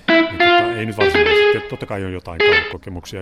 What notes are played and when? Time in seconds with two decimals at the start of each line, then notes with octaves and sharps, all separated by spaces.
0.10 E4
0.40 F4
1.01 G4
1.15 G#4
1.26 A4
1.31 G#4
2.40 G#4
2.52 A4